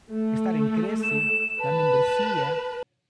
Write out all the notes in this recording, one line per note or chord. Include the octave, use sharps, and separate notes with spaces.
A3
E7
B4 A5